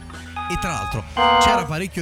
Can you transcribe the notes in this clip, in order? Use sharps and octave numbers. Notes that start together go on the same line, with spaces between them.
G#5 D#6
A#3 B3 G5 C6 F#6